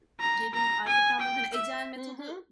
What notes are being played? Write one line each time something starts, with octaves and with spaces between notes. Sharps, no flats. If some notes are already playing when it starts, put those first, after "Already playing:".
A#5
A#5
G#5
G5
E5